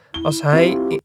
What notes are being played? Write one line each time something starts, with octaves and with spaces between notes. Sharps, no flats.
E4 G7
C4 E4 F4 G4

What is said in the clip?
als hij